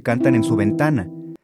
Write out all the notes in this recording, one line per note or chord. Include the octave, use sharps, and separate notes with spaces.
C4
E4
D#3
E3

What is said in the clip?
cantan en su ventana,